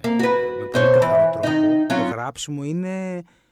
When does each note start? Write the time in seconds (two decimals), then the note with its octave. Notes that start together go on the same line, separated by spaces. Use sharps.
0.04 A#3
0.19 F#4 B4
0.74 B2 C5 C#5
1.02 E3
1.43 D#3 D#4
1.90 F#3 C#4 F4